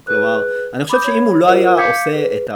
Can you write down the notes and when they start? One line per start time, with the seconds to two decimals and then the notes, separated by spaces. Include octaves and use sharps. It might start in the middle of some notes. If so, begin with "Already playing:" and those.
0.07 G#4 B4 F#6
0.89 B5 D6 D#6 G6
1.04 C#5 B5 G#6
1.45 F4 A#4 C5 D#5
1.76 F5 D6 G6 G#6 B6 C#7
2.14 G#4 B4